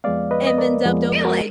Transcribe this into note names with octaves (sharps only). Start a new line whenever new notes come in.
F2 F3 G#3 B3 D5 F5
B4 D#5
D#5
A#4 D5
F2 F3 G#3 B3
F#4 A#4